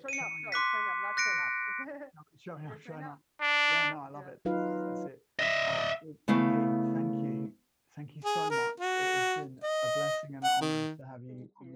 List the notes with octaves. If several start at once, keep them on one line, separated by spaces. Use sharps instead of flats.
C#7 D#7
C6 D6 F#6 B6
F#6 A#6 C#7 D7
D4
F#3 D#4 F4 B4 F5
D#5 E5
C#3 A3 B3 E4 F5
G#4
A#4
F#4
D#5
F#5
D#3